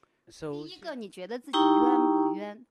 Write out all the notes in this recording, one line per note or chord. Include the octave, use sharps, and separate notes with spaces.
D#4 E4 G4 G5 A#5 C#6